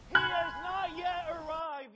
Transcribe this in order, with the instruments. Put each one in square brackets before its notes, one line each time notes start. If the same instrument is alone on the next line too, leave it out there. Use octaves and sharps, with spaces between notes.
[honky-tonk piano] G#5 B5 C6 F6 F#6 G#6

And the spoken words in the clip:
he has not yet arrived